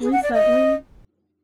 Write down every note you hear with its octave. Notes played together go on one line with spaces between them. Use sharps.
G#4
F#5
D5
D#5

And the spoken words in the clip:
Oui, ça, oui, oui.